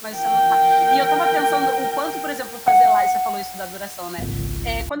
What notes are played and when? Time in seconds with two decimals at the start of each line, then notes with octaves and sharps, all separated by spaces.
0.15 A#4 G5
2.68 F#5
4.18 G#1 C#2